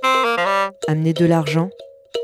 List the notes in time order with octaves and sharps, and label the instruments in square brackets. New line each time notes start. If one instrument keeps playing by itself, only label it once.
[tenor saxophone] C4
A#3
F3
G3